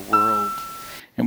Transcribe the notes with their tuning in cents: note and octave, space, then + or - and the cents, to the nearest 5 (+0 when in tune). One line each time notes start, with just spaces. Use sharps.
E6 +25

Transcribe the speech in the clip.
world. And